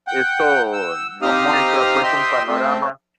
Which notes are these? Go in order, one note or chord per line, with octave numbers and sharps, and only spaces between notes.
F#5 G5
E6
C4 D#4 G4 F5 D#6 F6
D#5 E5 G5 C6
A3 C4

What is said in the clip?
Esto nos muestra pues un panorama